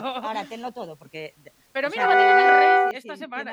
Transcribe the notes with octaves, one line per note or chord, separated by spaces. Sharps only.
G4 B4 F#5